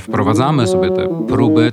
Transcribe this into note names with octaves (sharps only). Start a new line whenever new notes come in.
A2
C3
C#3
D#3
E3
F#3
F#3
E3
A2
C3
C#3
D#3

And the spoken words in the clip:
wprowadzamy sobie te próby,